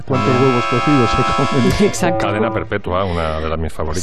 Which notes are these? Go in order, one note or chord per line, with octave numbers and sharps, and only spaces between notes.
E4 F4 C#5 G5 D#6 E6
A2